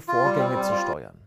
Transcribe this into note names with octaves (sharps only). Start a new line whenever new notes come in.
F4
G3
C4
G3
F4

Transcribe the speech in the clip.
Vorgänge zu steuern.